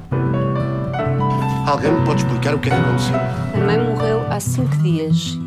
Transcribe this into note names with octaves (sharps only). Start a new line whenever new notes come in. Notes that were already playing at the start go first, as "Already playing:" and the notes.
A2 E3 G3 B3 B4
C#5
D5
F#5
D3 A3 E5
B5
A5
A2 F#3 B3
C#3 F#3 B3 F#5
E5
D3 A3
D5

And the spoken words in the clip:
Alguém me pode explicar o que é que aconteceu? A mãe morreu há cinco dias.